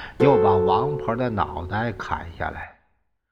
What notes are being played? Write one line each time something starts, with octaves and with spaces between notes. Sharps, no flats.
F#4 A4 C5